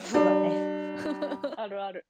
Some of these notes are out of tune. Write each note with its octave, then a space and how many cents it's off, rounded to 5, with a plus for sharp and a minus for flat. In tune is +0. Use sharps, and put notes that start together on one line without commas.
G3 -30 D4 +30